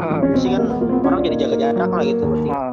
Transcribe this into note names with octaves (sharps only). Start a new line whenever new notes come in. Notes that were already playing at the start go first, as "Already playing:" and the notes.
Already playing: G#2 F3
A1
C#4
B2 C4
B3
G#3 A#3
B3
A#3 F4
C4
B3
C#4 F4
D4
A#3 D#4
A#3
F#3
A#3
D#2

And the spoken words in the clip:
Ah, iya. Sih kan orang jadi jaga jarak lah gitu berarti.